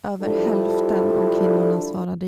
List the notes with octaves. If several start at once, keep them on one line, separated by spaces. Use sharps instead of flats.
F3 G3 D4 E4 A4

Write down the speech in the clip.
över hälften av kvinnorna svarade